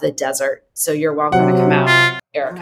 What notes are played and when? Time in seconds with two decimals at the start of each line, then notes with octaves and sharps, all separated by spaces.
1.32 C3 F#3 F#5
1.87 F4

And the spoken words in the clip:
the desert. So you're welcome to come out. Erica.